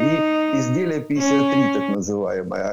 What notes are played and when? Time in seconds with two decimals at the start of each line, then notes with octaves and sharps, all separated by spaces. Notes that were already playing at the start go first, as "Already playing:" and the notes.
Already playing: D#4
1.19 C#4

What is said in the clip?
И изделие 53, так называемое.